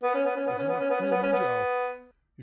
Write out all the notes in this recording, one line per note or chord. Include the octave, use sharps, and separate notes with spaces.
B3
C#4
B3
C#4
B3
C#4
B3
C#4
B3
C#4
B3
C#4
B3